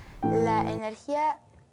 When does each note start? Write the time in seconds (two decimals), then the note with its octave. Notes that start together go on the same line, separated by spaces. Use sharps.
0.23 A2 E3 G5